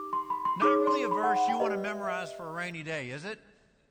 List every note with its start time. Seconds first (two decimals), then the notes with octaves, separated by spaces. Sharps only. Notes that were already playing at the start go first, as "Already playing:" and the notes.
Already playing: D#4 G4 D6
0.13 C6
0.30 B5
0.45 C6
0.62 D#4 G#4 C#5 D6
0.87 C6
1.11 B5
1.23 F#5
1.36 F#5
1.49 G5
1.60 G4 B4 D5 D#5
1.85 E5
2.03 E5
2.09 D#5